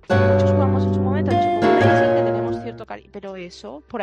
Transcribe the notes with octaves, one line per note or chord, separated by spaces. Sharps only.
G2 B2 C#5 F#5 A5
F4
A#3 D4 E4 F#4 G#4
A#2 C#5 D#5 G#5